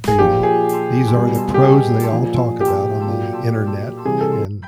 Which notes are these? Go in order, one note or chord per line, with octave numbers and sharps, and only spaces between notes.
G#4
A#2 F3 G4
G#4
B2 G3
G4
G#4
A#2 F3
G4
A#2 F#3
C3 E3 G3 G#4
A4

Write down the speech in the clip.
beauty. These are the pros they all talk about on the internet and